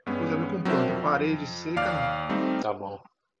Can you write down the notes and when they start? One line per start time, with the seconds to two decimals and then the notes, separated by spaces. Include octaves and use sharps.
0.06 G2 G#3 B3 C#4
0.65 F#3 C4 D4 A#4 C5 E5
0.89 F2
1.76 D#2 D5 F5 D6 F6
2.29 G3 A3 C4 D#4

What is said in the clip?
coisa a ver com planta. Parede seca, não. Tá bom.